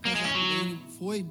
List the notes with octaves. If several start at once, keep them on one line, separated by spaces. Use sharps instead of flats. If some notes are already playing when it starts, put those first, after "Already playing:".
A#3
G#3
C#4
F#3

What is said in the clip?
casaco. E daí ele foi,